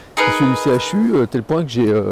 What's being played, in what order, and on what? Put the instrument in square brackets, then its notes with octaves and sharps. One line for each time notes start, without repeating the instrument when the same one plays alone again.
[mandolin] D#4 G#4 A#4 B4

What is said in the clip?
qui est celui du CHU, euh, tel point que j'ai